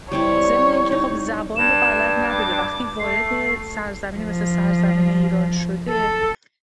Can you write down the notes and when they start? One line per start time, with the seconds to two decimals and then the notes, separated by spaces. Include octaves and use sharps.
0.12 G3 C4 E4 C#5
0.92 D#4
1.56 G2 E7
2.28 D6
2.99 A3 C7
4.15 F3
5.89 A4